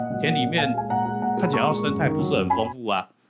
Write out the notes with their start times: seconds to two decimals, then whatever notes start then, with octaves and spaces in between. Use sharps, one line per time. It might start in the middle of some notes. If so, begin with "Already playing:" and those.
Already playing: A#2 D#5 F#5
0.10 F#3
0.25 A#3
0.42 A#2
0.58 A#2 F5 G#5
0.74 G#3 G#5
0.90 A#2 F#5 A#5
1.06 G#3
1.21 A#2 F#5 A#5
1.37 G#3
1.43 B5
1.54 A#2 A#5 C#6
1.71 G#3
1.86 F#2
2.03 D#3
2.19 F#3
2.34 F#2
2.50 G#5 B5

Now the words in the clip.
田里面看起来生态不是很丰富啊。